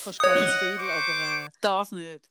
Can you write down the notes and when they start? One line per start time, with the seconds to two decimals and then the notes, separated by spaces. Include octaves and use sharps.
0.20 C#5 D#5 F#5 D#6
0.78 C5 C#6 D6